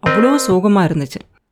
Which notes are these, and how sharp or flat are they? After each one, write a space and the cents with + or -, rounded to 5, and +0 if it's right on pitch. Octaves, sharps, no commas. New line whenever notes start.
C4 -10 A#4 +30 D#5 -25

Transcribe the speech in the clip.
அவ்வளோ சோகமாக இருந்துச்சு.